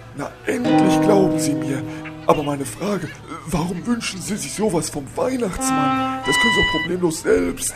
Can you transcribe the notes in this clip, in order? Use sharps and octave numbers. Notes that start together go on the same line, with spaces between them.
D#3 C4 B4
C4
B5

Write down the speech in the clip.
Na, endlich glauben Sie mir. Aber meine Frage, warum wünschen Sie sich sowas vom Weihnachtsmann? Das können Sie doch problemlos selbst.